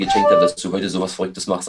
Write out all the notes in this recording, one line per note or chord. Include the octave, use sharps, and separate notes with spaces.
G5
A5
D5